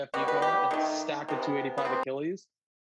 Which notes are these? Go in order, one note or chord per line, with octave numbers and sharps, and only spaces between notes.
B2 G3 B3 F#4
B4
G4
D#3 A3
C3 E3 B3
B3
C3 E3 C4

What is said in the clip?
FD car and a stack of 285 Achilles